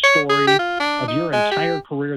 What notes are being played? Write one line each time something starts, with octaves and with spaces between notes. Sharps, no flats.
C#5
G#4
G4
F4
D4
D#4
G#3
G4